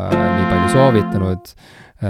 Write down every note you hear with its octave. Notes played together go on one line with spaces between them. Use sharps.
F3 A3 C4 F4